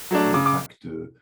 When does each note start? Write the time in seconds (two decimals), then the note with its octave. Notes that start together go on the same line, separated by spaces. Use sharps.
0.11 F#3 A3 D4
0.34 C#3 D6
0.46 D6